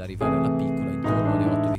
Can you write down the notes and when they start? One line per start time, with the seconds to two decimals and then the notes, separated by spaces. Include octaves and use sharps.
0.21 C3 E3 A3 G#4
1.04 A2 E3 G#3 D#4
1.25 D4
1.46 E4